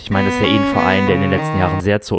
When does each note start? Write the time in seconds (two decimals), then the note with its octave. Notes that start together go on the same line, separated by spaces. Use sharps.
0.13 B3
0.44 C#4
0.76 B3
1.07 C#3
1.38 D#3